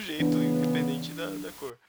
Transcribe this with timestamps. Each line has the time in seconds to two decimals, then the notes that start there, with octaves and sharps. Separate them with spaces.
0.20 C#3 E3 B3 D4